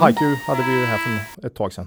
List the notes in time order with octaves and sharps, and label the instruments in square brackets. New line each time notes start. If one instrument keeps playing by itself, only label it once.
[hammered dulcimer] A#5
[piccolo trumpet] E4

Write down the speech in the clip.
Haiku hade vi ju här från ett tag sedan.